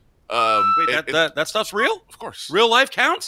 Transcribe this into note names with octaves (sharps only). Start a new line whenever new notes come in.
D#6
E6
C#6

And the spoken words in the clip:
Um, Wait, and- that, and- that, that stuff's real? of course, Real life counts?